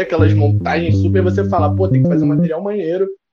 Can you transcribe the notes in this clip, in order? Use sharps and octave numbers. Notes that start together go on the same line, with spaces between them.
G2
G#2
F2
G#2
G2
G2
C3
F3
D#3
D3
F3